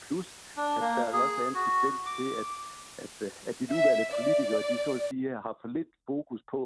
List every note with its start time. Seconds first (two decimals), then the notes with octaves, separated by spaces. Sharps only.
0.57 D4
0.81 A#3
1.13 G#4
1.54 F#4
2.06 D6
3.71 E5
4.11 D5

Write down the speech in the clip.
Plus, at der også er en tendens til, at at, øh, at de nuværende politikere, de så at sige, har for lidt fokus på,